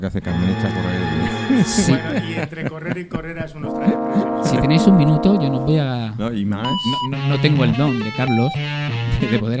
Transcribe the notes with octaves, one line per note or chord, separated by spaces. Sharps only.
A2 A#3 F#4 G#4 G#5 A6
A#3 C4 D#4
B5
C#3
D#2
A#3
G4
A4
G5
D3
A#2
G#3